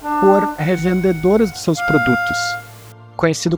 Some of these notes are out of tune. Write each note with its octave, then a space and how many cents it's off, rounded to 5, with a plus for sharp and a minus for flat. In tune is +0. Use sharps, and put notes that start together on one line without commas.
D4 +25
F#5 +5
F5 +10